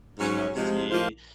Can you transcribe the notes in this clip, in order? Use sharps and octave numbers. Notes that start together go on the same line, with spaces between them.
G#2 F#3 C#4
C3 F3 G#3
F3 A#3 F4 C5